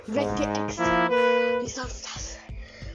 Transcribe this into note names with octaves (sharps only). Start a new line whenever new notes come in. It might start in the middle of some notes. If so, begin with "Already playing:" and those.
G#2
F3 A#3 E4
A#3 B4